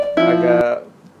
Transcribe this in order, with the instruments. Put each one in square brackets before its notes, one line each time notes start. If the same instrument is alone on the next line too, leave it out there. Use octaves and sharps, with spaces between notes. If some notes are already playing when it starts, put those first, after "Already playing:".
Already playing: [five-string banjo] D5
[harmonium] F3 [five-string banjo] E4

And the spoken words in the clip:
agak